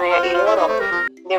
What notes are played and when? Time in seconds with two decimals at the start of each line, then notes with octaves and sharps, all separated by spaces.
0.12 F4 C5
0.23 F#4
0.29 F4 C5
0.46 E4 C#5
0.57 D#4 C#5
0.68 A3 C5
0.80 G3 A#4
0.91 F3